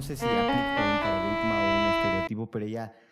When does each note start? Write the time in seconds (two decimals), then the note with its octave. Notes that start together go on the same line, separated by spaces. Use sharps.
0.21 A#3
0.49 C#4
0.78 D4
1.07 E4